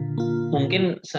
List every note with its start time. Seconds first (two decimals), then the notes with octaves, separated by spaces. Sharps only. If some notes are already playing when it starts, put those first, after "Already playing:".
Already playing: A#2 D3 A#3 F4
0.18 A#3 F4
0.57 A#2